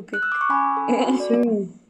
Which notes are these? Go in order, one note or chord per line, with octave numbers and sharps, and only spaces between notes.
F#6
E6
D6
C#6
C#4 G#5 B5
A4
F#4
D5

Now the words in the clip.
O que é que... Sim.